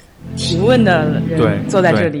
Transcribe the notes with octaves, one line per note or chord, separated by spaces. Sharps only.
F2 C3 E3 A3
C3 D#3 G#3 B3 D4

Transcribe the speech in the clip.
提问的人坐在这里。